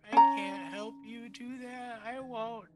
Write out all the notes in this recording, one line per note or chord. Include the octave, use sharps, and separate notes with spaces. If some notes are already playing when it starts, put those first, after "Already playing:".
C#4 A#5